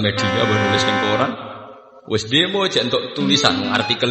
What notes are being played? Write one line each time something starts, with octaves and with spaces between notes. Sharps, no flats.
G3 C4 F#4
G3
A4
C4
B3
G#5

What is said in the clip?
media, nulis neng koran, Wes demo aja untuk tulisan artikel